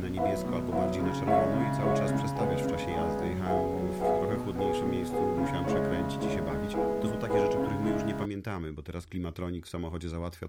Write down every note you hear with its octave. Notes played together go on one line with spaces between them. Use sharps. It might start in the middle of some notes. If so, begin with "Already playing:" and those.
Already playing: B2
F#3 E4 B4 E5
B2
F#3 E4 B4 E5
C#3
G#3 E4 C#5 E5
C#3
G#3 E4 C#5 E5
C#3
G#3 B3 G#4
C#3
G#3 B3 G#4
F#3
B3 G#4 E5
F#3
B3 G#4 E5
B2
B3 G#4
B2
B3 G#4
C#3
G#3 E4 C#5
C#3
G#3 E4 C#5
G#3
B3 E4 G#4 B4
G#3
B3 E4 G#4 B4
C#3
G#3 E4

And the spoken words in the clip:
na niebiesko albo bardziej na czerwono i cały czas przestawiać w czasie jazdy. Jechałem w trochę chłodniejszym miejscu, musiałem przekręcić i się bawić. To są takie rzeczy, których my już nie pamiętamy, bo teraz klimatronik w samochodzie załatwia